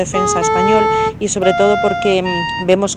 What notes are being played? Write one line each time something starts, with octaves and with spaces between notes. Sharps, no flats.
G#4
A4
F5
A#5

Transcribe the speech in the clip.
Defensa español y sobre todo porque mm, vemos